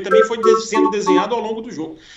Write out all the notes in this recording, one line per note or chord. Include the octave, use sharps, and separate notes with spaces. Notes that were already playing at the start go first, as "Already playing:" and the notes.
A4 C5
F#4 A4
D4 F#4
D4 F#4